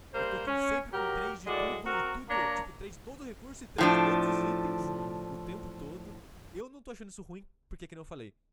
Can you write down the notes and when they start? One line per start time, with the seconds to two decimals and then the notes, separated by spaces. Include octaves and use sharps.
0.13 G3 A#3 C5
0.46 C#4
0.92 F#3 G4 A#4
1.45 A2 G#3 F#4 D5
1.85 C4 F#4 A#4
2.29 A#3 D4 C#5 A#5
3.78 A2 F3 D4